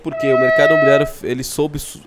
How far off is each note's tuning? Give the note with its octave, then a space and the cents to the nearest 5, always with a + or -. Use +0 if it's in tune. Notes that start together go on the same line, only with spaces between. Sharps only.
E5 -35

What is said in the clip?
porque o mercado imobiliário ele soube,